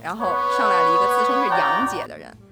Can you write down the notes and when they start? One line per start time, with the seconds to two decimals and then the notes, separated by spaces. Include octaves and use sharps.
0.21 B3 B4 C#5
1.51 D#4 F4 F#4 D5 G5 A#5